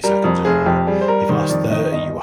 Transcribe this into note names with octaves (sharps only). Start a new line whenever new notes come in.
G3 A#4
F2
F1 G#4
F2 G4
G3 G#4
C5
G3 A#4
D#3 C5
F2 D5
D#3 D#5
G1 D#5